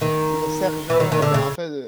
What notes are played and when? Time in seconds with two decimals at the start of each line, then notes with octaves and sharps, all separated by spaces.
0.01 D#3
0.90 E3
1.00 D#3
1.12 D#3
1.22 D3
1.34 C#3